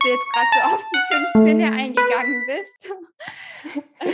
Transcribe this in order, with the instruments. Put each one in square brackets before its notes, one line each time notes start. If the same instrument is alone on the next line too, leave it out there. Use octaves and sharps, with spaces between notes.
[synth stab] C#6
A#5
A5
F#5
F5
A3
B4
B6